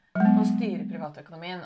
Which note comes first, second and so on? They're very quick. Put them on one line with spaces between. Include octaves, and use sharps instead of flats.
F#3 G#3 B3